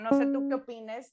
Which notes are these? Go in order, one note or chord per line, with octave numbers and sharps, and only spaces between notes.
C#4